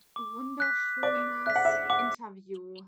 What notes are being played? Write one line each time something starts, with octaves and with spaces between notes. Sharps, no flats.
D6
F#6 B6
D5 D6
E5 F#6 B6
F#5
E5
F#5 D6